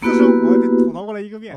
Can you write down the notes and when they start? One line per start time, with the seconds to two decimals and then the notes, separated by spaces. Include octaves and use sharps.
0.02 A#3 B3 E4 F#4 G4 B4